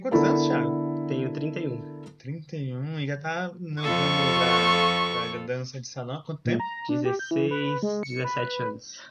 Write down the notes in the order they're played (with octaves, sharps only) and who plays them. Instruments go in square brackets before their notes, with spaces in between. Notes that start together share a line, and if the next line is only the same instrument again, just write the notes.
[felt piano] D3 B3 E4 A4 A#4
[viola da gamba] F2 F4 A4 [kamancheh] C#6
[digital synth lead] A#2
A#5
D4
G4
G6
E3
B4
G#3
C#7
B4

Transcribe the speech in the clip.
quantos anos, Thiago? Tenho 31. 31 e já tá no ramo da, da, da dança de salão há quanto tempo? 16, 17 anos.